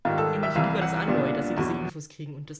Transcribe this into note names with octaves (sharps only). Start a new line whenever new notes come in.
G#2 D#3 G3 F4
A4
E5
C2 C3 E3 F5
F#5
C2 A#2 G3 B3 D4
E2 B2 F#3